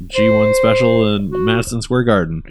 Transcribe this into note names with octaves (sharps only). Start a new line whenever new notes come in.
C5
F#4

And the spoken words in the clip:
G1 special in Madison Square Garden.